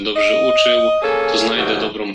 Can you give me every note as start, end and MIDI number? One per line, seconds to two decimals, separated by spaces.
0.16 0.98 75
1.03 1.51 58
1.03 1.51 61
1.03 1.51 68
1.03 1.51 69
1.56 1.85 44
1.56 1.85 49
1.56 1.85 52
1.56 1.85 54
1.56 1.85 57
1.56 1.85 67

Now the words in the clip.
dobrze uczył, to znajdę dobrą